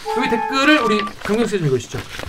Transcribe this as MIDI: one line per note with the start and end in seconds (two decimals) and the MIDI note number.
0.05 0.55 69
0.05 0.55 80
0.58 1.04 86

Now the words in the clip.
여기 댓글을 우리 강경 씨좀 읽어주시죠.